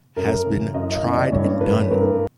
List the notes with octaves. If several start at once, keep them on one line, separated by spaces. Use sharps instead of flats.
F#2 A#4
C#3 E3
F#2 D#5
D#5
C#3 E3
D5
G2 C#5
E3 B4
G2 A#4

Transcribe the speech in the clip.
has been tried and done.